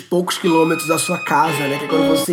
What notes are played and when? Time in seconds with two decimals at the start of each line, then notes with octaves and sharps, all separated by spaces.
0.44 D#6
1.43 G#3 A4
1.89 D#3 F#3 C#4 C#6